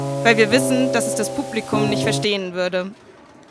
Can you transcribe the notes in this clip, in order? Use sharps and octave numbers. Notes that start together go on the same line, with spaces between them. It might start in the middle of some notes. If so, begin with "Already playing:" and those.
Already playing: C#3 C#4 E4 G#4
C3 C#4 E4 A4
A3 C4 D#4
C#3 E4 G4 A#4 C#5
C3
C#3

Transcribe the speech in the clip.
weil wir wissen, dass es das Publikum nicht verstehen würde.